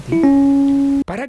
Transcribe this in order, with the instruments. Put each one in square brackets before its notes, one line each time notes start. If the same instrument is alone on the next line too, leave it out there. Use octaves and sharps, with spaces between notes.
[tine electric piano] E4
C#4